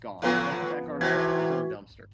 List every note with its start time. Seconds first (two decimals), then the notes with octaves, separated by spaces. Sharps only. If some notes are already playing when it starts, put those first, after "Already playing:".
0.22 A2 D3 F3 F#3 B3
1.01 G#2 C3 E3 F#4 G#6 B6